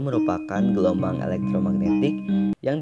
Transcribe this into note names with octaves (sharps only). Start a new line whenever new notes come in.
D#4
G3
C3
C3
D#4
G3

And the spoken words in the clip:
merupakan gelombang elektromagnetik yang